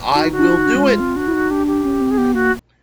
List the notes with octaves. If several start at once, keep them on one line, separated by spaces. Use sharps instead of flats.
D#4 F#4
F#4
D4
D#4
D4
G3
G#3 F4
C4
D4 F#4
E4
D#4
D4 G4
G4
C#4
C4
G#4
B3 G4
A#3 F#4